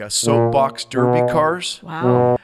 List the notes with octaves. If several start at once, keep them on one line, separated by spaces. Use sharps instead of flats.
A#2
B2
B2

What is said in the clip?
a soapbox derby cars. Wow.